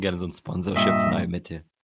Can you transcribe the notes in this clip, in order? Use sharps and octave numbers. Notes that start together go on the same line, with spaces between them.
G2 A#2 D#5 E5